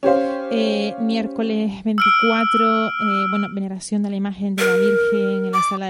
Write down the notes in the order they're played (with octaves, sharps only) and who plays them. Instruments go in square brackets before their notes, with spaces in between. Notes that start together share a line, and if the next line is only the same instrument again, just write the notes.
[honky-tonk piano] C#4 G4 C5 F5
[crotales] E6 F6 D7
[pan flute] A#4
[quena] D6